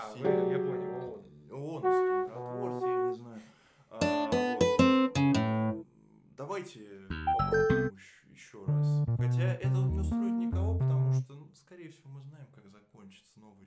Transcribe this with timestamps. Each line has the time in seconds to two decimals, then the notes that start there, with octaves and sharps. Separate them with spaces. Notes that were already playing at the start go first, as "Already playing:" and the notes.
0.24 F#3 G4 G#4 D5
1.84 F#4
2.33 B2
2.80 F#4
4.01 D4
4.32 B3
4.61 B4
4.79 C4
5.15 C#3
5.34 A2
7.10 D#2
7.27 G5
7.39 F#1 E6
7.52 A4 G6
7.69 C2 C3 B3
8.68 D3
9.07 A#2
9.19 B2
9.64 C3
9.89 D#2
10.11 A#3
10.52 F2
10.80 C3